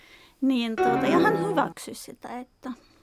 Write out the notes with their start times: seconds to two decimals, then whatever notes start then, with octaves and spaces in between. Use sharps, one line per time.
0.78 F#4
0.87 C#3
0.96 C4
1.05 G3
1.14 E3